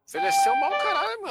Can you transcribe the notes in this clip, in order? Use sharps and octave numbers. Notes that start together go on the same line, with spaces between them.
G5
D5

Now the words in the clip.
Envelheceu mal, caralho, mano.